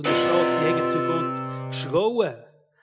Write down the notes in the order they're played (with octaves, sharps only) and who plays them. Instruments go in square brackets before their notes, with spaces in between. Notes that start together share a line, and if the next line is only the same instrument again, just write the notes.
[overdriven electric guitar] C3 [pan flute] F4 [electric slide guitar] B4 D5 D#5 [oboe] E6